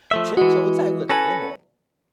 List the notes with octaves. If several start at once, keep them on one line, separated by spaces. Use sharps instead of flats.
F3 A3 E5
E3 G#3 F#4
C#4 A4 B4 G#5 A#6